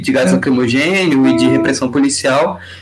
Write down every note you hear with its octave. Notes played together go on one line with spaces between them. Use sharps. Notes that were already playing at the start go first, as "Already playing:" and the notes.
F#3
E4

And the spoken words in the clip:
de gás lacrimogênio e de repressão policial